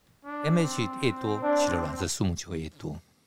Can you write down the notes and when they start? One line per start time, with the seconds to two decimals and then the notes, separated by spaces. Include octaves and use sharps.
0.25 D4
0.63 C4
1.43 D4